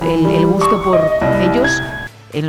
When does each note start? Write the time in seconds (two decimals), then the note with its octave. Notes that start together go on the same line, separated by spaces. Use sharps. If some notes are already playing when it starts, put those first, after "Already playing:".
0.01 E3
0.25 G3
0.61 C#6
0.93 D#5
1.21 C2
1.64 G#6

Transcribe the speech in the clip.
el, el gusto por ellos en